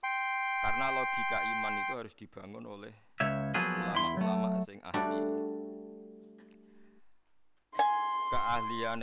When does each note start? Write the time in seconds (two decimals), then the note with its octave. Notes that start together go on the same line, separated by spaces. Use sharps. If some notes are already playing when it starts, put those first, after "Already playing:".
0.04 G5 C6
3.20 C#2 C#5 E5
3.54 F3 F#3 A#3 B3 G#4
3.93 E2 E4 C6
4.17 F#3 A3
4.94 G3 A3 D4 F#4 A4
7.79 G#5 C6